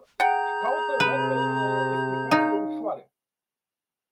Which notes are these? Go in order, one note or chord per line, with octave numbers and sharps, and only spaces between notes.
G#4 F#5 G5 A#5 G6
C3 B4
C#3 D#4